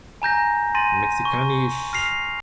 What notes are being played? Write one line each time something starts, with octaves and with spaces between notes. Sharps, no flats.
G#5 A#5 G6 A#6
G#5 C6 A6 A#6 D#7
C#6
F6 A#6 C7 F7